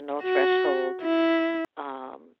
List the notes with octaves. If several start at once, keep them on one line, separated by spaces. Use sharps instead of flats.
F#4
E4